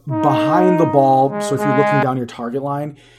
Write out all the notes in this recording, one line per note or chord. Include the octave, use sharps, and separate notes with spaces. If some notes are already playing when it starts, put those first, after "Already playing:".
D#4
G#3
G#3